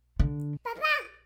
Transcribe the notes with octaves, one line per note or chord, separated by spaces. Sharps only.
D3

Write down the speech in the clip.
Papá,